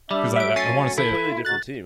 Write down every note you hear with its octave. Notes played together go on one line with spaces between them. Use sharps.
G3 D4 D5 E5
F#3 A3 E5 D7
C#4 A6 C7 D#7
E4 A4
F4
C#3 D#4 F#4 F#6 A6